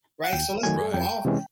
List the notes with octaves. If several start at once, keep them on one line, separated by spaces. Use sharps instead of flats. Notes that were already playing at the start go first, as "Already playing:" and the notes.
F#5
D#2 G5
D#3 F#3 A3 G#5
F2 G5
C3 E3 G#3 C#4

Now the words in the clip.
Right. So let's right. grow off.